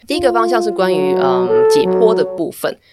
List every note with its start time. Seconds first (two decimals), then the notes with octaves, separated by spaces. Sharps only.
0.13 F4
0.80 F#3
1.49 A4
1.84 F#3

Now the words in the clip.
第一个方向是关于嗯解剖的部分，